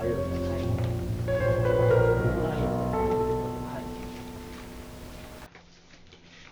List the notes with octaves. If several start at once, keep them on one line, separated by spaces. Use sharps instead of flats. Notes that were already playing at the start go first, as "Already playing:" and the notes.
Already playing: F1 F2 C3 C5 C#5
F2
A#1
A#1
C#5
A#1 C5
B4
A#1
A#4
B1
B1
B1 A4